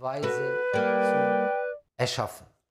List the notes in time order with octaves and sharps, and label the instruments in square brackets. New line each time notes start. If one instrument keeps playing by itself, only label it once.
[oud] F#4 A4 [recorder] B4
[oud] G3 A#3 [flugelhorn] D5 [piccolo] G5